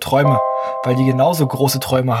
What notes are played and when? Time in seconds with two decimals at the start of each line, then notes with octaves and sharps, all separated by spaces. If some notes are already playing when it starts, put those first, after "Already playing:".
0.24 C5 D#5 E5 G5 C6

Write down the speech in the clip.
Träume, weil die genauso große Träume